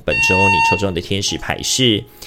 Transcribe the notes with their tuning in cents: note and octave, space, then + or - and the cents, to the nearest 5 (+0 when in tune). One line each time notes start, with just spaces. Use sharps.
A#5 -40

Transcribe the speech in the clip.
本周你抽中的天使牌是，